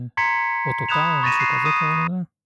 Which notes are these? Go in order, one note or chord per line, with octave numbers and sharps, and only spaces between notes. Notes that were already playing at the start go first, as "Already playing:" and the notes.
A#5 C6 G#6 B6 C#7
B5 D#6 F#6 G#6 E7 F7
C#6 A6 A#6 D#7 E7
F#6 C7 D#7
D#6 D#7